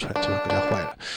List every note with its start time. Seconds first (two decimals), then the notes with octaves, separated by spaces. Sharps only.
0.16 D4
0.50 D4